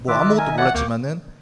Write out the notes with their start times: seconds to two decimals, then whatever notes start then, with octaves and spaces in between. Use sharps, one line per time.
0.08 D#3 F4 B4 D#5 E5 A#5 D6
0.38 A#4 G#5
0.58 A3 C#5 D5 F#5
0.75 D2 A#3 G5 C#6 D6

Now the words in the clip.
뭐 아무것도 몰랐지만은